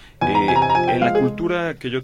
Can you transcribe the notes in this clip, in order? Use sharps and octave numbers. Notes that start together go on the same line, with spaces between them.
E2 G#5
A#5
C3 G#5
A#5
G#5
A#5
F3 G#5
G5
G#3 F5
G#4